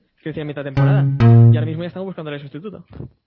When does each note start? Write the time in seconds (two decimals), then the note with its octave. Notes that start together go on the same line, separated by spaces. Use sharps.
0.77 C#3
1.20 A#2